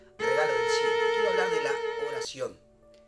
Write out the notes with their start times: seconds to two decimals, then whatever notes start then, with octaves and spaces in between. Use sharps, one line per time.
0.19 A4 A#4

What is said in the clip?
regalo del cielo. Y quiero hablar de la oración.